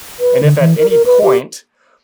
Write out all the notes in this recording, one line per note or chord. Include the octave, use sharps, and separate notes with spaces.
B4
D3
E3
A#4
A#4
B4
G4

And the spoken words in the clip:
And if at any point